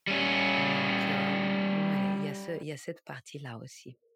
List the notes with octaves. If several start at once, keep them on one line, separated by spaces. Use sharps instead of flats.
G3 C#4